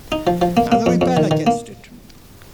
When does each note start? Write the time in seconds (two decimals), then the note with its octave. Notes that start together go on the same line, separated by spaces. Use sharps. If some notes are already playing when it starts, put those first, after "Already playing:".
0.12 D#4
0.27 F3
0.42 F3
0.57 A#3
0.72 A#3
0.86 F2
1.01 F2
1.17 D#3
1.31 D#3
1.47 A#3